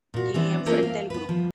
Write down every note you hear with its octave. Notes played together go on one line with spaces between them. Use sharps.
A#2 F#4
E3 B3 C4 D4
A3 A#3 C4 C#4 F4 A#4
F5
B3 B4
F3